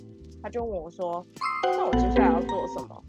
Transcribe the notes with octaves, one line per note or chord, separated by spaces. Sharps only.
C6 C#6 D#6 E6 C7
F#4 C5 F#5 G5
A#1 B3 A4 F#5
A#3 C4 G4 B4
A#5